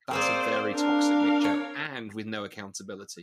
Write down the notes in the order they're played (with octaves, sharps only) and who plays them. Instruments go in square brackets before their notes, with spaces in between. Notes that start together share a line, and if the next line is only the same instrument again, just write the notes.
[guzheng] A#3 C4 G#4 [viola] C5 D5
[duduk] D4 [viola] A#4 F5
[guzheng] C#5